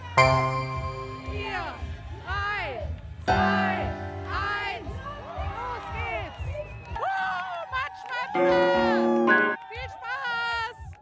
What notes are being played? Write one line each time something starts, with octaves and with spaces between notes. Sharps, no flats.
C3 C6 D7
G2 G3 F4 E5 F#5 G#5 A5 G6
C2 F3 C#5 F#5
D#2 A#2
G3 G#3 D#4 C6 F#6 G#6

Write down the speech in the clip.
Vier, drei, zwei, eins. Los geht's. Woo, Matschmatze! Viel Spaß!